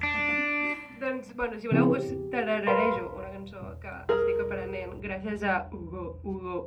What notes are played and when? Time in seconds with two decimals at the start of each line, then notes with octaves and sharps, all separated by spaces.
0.03 D4
1.71 C#3 F3 B3 C4 E4 G#4
1.99 G4
2.67 A#4 B4 F5 B5 C6
4.09 G#4 A#4